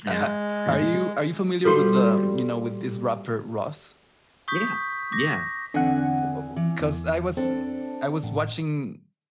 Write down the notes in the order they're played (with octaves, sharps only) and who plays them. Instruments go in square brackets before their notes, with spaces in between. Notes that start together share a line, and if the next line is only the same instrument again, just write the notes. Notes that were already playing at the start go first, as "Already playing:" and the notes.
[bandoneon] G#3
[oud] G3 F4 C5 [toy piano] F#4 A4
[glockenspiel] C#6 D#6 G6 B6
D6 A#6
[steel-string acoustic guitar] E2 C4 G#5 [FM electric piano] D3 F#5
[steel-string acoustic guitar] E3
[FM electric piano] E2
[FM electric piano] C4 [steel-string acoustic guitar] D4 A4
[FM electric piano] A1